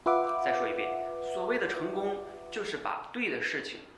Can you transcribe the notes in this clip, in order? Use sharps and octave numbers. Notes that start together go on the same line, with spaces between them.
F4 B4 E5 F#5 D6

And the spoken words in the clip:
再说一遍。所谓的成功，就是把对的事情